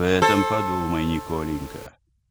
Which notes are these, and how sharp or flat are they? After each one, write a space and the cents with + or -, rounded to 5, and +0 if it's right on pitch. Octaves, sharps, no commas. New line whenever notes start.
A4 +0 C5 +35